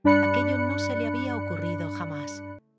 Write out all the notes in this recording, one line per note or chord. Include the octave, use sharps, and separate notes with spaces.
G2 D4 D5 B5 F#6 C#7